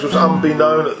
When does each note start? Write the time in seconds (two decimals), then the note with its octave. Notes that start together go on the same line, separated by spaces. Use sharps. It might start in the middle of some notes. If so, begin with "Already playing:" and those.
Already playing: G#3
0.12 F#3 B3
0.35 B2
0.57 F4